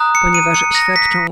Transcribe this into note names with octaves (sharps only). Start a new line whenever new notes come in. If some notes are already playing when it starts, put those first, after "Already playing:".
Already playing: A#5 D#6 F#6
C#7
D#7
C#7
A#6
B6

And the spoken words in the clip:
ponieważ świadczą